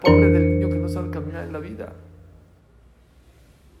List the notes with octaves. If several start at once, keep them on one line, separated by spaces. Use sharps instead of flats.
F2 E3 D4 A#4 C5 C#7